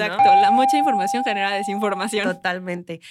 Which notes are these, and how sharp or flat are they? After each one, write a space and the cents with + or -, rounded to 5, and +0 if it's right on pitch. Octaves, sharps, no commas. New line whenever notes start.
G5 +25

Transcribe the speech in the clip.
Exacto, la mucha información genera desinformación. Totalmente.